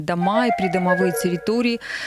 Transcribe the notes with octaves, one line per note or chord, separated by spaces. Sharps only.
G5
E5
F5
F#5
F#5
C#5
B4
A#4